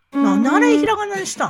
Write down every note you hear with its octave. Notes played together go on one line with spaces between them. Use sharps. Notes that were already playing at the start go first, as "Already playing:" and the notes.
C#4
D4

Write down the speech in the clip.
なんであれひらがなにした？